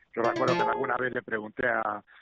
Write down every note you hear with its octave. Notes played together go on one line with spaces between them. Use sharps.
F4
E4
F3
G#4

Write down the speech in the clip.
Yo recuerdo que alguna vez le pregunté a,